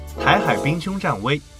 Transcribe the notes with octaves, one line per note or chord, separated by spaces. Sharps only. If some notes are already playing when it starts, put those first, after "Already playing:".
B1 A#3 E4 G#4 C5